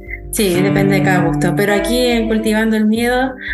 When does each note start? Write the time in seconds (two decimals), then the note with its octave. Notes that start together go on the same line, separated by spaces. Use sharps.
0.55 D3
1.68 E4